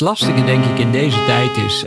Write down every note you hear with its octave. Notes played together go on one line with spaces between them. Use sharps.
C3 G#3
G#4